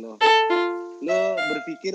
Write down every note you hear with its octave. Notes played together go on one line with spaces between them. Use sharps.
A4
F4
E5
F5